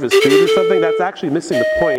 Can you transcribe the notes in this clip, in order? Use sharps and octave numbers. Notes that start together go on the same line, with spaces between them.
G4
A4
G4
A4
D#5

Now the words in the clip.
his food or something? That's actually missing the point.